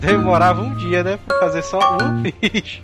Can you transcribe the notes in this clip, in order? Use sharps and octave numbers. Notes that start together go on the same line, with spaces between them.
A2 D#4 D#6
C#5 F6
G5 C#6 D6
A#2 F#6